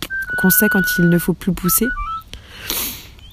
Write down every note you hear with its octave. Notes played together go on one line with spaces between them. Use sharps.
G6
F#6
E6
F#6
D6
E6